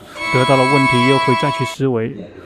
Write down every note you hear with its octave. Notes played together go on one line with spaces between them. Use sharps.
E4 C#6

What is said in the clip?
得到了问题又会再去思维，